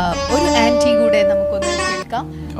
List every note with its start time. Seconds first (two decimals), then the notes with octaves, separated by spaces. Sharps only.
0.12 C#4
0.29 D4
0.45 D4
1.62 F4
1.78 F#4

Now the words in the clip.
ഒരു ആന്റി കൂടെ നമുക്കൊന്ന് കേൾക്കാം.